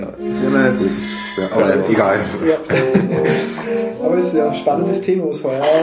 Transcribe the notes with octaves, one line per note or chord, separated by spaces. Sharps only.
G#3 F4
B5 G#6 A6 C7
F#2 G4 C5
A3 A#3 C4 D#4 G4 A#4
G3 A3 A#4
B3 C#4 B4
F2 A3 F4
A#2 G3